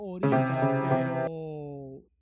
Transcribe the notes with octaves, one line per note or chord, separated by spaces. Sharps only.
C#3
C3
C#3
C3